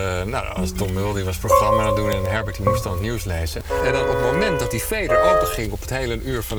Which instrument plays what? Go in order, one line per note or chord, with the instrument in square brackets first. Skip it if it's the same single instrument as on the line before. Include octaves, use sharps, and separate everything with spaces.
[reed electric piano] F#3
C5 C#5 C6 C#6
A#2 C5 C#6
[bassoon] C#3 [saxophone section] B4
[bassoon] F2 [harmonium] D#5